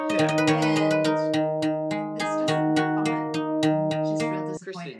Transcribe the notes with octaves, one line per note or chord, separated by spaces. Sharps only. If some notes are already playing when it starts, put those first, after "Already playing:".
Already playing: D#4 C#5
D#5
D#3
D#5
B4
D#3 C#5
B4
G#3 D#5
B4
D#4 A#4
D#3
D#3
G#3
D#4 G#4
D#3 F#4
D#3 F#4
A#3
D#4
D#3
D#3
A#3